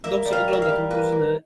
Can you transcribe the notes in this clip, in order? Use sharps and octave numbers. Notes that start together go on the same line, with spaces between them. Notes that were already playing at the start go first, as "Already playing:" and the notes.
A#3 E5
G3
F5
A#3
E5
F5
G3
A#3 B4
A#3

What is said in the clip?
dobrze ogląda tą drużynę